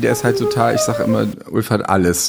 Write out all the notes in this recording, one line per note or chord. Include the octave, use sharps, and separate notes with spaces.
G#4
G4
G#4
F5
D#5
D5
C5